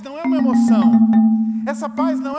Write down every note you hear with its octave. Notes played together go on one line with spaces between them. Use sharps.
C4
A#3
A#3
A3
A#3
A3
A3
C4